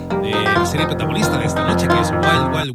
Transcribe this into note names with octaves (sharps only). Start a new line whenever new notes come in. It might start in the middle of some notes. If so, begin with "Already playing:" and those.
Already playing: F1
G3 A#3
F2 D#4
G4
F1 F4
F2 D#4
D#3
F1 F4
F1
D#4
F2
D#3 F4
F2
G4
C3